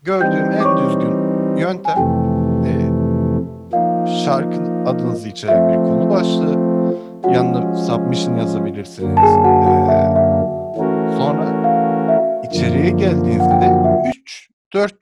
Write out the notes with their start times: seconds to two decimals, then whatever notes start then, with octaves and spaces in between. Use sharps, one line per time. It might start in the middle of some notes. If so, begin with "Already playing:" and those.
0.21 E3 G3 C4 D#4 G5 G6
0.60 D6
0.65 C#5 C#6
1.85 G#5
1.96 F2 C3 E3 A3 G4 G5
3.73 F3 A#3 D#4 F5
5.48 F3 A3 C4 E5
7.24 F3 G#3 C#4 F#4 F#5
9.01 F#2 D3 F#3 A#3
9.17 A5
9.22 G#4 G#5
9.44 F#4 F#5
9.66 F#4 F#5
9.88 E5
10.16 E5
10.76 E3 A3 C#4 F#4 A#4
11.64 F5
12.08 E5
12.52 F#2 D3 F3 A#3
13.40 F#5
13.51 G5
13.62 F#4 F#5
13.84 E5